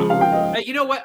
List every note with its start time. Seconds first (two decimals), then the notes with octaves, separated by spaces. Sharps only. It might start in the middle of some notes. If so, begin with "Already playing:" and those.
Already playing: C#3 F3 G#3
0.10 F5
0.21 G5
0.32 D#5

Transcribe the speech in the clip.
Oh my god. uh, you know what?